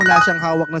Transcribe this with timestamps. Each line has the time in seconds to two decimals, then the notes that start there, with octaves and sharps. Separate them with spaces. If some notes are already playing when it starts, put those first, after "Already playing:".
0.01 A#6
0.06 F#6
0.11 G#5
0.16 D#6
0.21 F#6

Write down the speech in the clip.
wala siyang hawak na